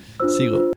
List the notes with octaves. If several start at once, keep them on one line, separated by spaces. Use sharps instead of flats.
D4 F4 C5 E6
D4 F4 C5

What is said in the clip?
sigo.